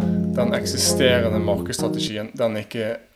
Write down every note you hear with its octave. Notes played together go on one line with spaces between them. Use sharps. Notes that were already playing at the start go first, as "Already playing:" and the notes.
Already playing: F#2 F3 G#3
F#2
F3 G#3
F#2
F3 G#3
F#2
F3 G#3
F2
D#3 F#3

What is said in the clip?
den eksisterende markedsstrategien den er ikke